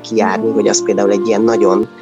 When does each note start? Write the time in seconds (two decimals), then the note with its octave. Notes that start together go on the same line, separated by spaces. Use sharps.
0.18 A3
0.32 A3
0.46 C#4
0.59 F4
1.32 D4
1.43 F4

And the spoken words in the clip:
kijárni, hogy az például egy ilyen nagyon